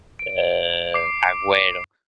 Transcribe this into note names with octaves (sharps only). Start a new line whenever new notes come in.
D7
D6 C7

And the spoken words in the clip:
uh, Agüero